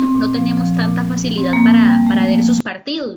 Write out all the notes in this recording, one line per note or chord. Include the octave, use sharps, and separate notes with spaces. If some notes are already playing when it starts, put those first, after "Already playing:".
Already playing: C4
A#2
F3
F3
A#2
A#2
F3
C4
F3
A#3
A#2
A#2 G3
F3 A3
F3 A#3